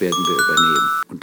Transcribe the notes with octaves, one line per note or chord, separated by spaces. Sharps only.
D6
D6
F#6
E6
E6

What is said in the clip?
werden wir übernehmen. Und